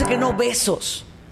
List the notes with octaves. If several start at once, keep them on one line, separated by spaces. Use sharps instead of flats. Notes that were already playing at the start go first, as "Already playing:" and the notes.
Already playing: G1 G2 D3 G3 B5